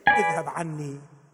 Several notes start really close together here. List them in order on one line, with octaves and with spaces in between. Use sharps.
G#5 D5 B4